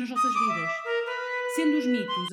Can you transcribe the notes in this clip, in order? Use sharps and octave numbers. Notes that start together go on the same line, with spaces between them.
D#6
D6
E5
A#4
B4
B4
C6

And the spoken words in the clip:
nas nossas vidas. Sendo os mitos